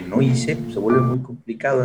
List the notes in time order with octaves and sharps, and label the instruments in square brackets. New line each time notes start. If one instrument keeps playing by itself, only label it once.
[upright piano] A#1 A#2 A3
A#2 A3 D6